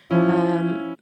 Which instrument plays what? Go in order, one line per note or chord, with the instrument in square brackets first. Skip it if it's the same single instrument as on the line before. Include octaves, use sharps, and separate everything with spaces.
[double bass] F3 [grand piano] C#4 E4